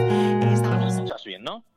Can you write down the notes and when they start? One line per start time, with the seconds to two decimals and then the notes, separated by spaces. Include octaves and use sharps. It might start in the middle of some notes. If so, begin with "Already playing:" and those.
Already playing: A#2 F#4 A#4
0.10 G#3
0.41 A#2
0.71 F#3